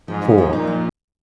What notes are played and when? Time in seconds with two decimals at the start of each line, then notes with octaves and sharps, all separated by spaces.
0.08 G#2 F3
0.23 F3
0.38 F3
0.53 A#2 D#4
0.67 F3